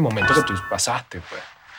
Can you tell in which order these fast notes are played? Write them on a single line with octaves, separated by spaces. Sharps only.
D#7 F#6 A6 C#6 E6